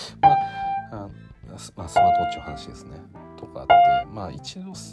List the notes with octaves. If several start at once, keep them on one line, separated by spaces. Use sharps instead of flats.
G5
F5
F5